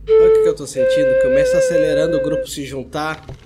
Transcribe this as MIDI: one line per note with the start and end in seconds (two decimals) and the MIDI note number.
0.08 0.49 69
0.76 2.42 72